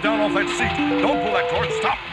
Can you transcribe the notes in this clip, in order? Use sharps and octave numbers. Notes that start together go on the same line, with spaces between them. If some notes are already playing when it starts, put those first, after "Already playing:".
D4
F4
G5
D4
B4
F5
B4
A4